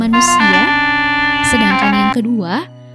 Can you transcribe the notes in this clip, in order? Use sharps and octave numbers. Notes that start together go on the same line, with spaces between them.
F4
F4
D4
D4
D4
C4
C#4
C4